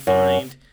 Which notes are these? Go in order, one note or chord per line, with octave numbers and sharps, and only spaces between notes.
F#2